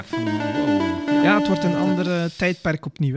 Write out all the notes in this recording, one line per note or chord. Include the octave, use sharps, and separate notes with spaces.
E4
D#4
D4
D4
D4
E4
D4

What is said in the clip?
ik van uh, wow. Ja. ja, het wordt een andere tijdperk opnieuw.